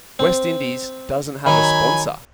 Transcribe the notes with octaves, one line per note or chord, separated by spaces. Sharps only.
C4
D#3 F#3 G#5 B5